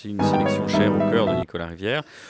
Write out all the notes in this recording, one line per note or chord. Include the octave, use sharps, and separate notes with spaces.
G#2 D#3 G3 B3 D#4 G#5
G5
C#5
G#2 D#3 G3 B3 D#4 E5
E5
B2 E5